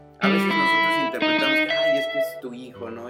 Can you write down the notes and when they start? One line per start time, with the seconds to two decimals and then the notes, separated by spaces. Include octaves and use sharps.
0.23 G3
0.50 E4
1.22 D#4
1.39 D#4
1.70 E5